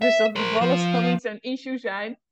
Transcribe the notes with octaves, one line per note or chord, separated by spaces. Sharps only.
E5
A#4 C5
F3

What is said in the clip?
Dus dat bevallen zal niet zo'n issue zijn.